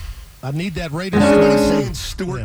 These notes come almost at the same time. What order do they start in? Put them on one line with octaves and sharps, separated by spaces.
G#3 B3 D4 C#4 G#4